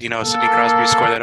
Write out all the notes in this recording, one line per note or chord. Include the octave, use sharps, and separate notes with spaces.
A#3 A4